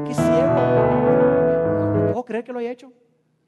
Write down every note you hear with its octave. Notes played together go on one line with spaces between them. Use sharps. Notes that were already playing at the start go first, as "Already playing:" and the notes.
Already playing: D3
E2 E4
B2
B3
D2 A3
B3
E3 C#4
B3
E3
G#2
E3 G#3